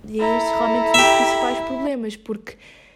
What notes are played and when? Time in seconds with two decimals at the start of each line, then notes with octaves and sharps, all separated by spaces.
0.19 E4 A4 A#5
0.94 G4 E5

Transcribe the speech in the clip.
E é este realmente um dos principais problemas, porque